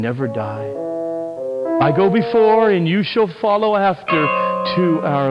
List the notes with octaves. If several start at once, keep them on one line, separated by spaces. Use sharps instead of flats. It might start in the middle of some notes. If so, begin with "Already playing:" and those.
C#4
C#3
E3
C3
E4
A#3
A#3
F#3 C5 C#5 D#5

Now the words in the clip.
never die. I go before, and you shall follow after to our